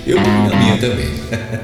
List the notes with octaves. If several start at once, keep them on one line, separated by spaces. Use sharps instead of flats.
G2
G#2
G2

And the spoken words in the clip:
Eu tenho a minha também,